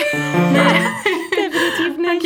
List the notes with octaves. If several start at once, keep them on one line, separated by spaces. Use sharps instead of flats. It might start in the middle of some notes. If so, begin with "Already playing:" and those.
Already playing: D5
D3
F3
A3 C#5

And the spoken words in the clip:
nee. Definitiv nicht.